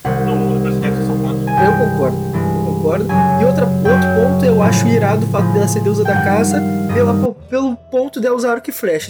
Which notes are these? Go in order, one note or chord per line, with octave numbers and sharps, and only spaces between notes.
C2 C3 D#3 G3 F#5
C2 C3 D#3 G3
G#5
G2 E3 G#3 G5
G2 E3 G#3
F#2 C#3 F#3 G#5
F#2 C#3 F#3 G5
A2 F3 G#3
A2 F3 G#3
G5
G2 D#3 G3 F#5
F5
G2 D#3 G3 D#5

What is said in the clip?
No mundo Jackson eu sou contra. eu concordo. Eu concordo. E outra, outro ponto, eu acho irado o fato dela ser deusa da caça pela, pelo ponto dela usar arco e flecha.